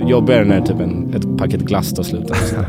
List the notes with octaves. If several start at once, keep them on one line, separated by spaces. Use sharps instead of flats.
E2
D3
E2
A#1
A#1
A#1
C3
G3
C3
D2
E1
E1
F3
A1
A#3
A2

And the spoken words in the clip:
Jobbigare när typ en, ett paket glass tar slut där.